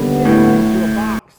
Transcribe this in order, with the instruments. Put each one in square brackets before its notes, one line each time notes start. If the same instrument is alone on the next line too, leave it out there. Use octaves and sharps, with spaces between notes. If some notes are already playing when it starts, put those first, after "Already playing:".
Already playing: [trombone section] D#2 D3 G3 B3
[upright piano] A2